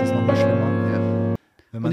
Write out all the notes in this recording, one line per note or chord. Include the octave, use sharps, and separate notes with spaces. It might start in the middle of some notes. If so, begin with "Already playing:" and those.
Already playing: G#2 F3 A#3 C4
C#4